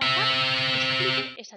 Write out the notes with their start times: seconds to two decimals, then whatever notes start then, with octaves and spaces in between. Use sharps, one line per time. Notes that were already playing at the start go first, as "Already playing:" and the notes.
0.02 C4 E5